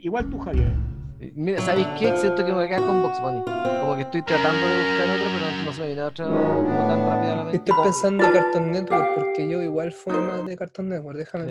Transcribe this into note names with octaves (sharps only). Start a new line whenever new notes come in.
C#4
C#2 A2
C#3
F#3
D3
F3
F#4
F4
C4
F#2 C#4 A#4
G#2 D#3 F3 F#3 G#3 C#4
A2 B3 D4
B5
F4 B4 D5 A5
G4 F5 G5
D#4 C5